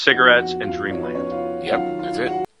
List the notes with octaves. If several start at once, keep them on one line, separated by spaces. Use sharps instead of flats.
F2 F3 B3 D#4 F#4 F#5
F#4 F#5
F4 F5
F2 F3 B3 D#4 C#5
B4
C#4 C#5
F4 F5
F#5
D#3 F#3 C#4 F4 F5
F4 F5
F#4 F#5